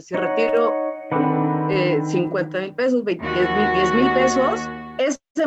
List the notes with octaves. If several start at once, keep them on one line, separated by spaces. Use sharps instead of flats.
D#4 C#5 F#5
D3 D#3 C4 B4 F#5 D6
D#2 F#4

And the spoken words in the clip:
si retiro 50 eh, mil pesos, 10 mil pesos, ese